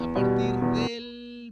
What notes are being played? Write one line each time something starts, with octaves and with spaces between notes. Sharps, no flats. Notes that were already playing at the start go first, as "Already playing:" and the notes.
Already playing: E2
B2 G3
E2